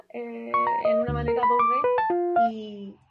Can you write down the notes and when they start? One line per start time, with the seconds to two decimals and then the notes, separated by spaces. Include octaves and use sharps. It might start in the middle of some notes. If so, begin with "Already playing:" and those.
0.54 C#6
0.67 A#5
0.85 D#5
1.08 D2
1.28 A#4
1.43 B5
1.59 D6
1.84 B4
1.98 A5
2.10 F4
2.36 F5